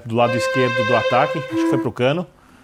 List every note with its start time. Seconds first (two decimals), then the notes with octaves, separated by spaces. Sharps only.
0.25 C5
1.51 E4